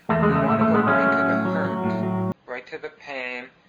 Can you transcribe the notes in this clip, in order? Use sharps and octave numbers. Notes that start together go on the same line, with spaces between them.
E2 A3
G#3
C#3
A3
A2 A3
A3
A2
G#3 B3
F#3 A3 C#4
F#3
A2
F#3
F#3
A2
F#3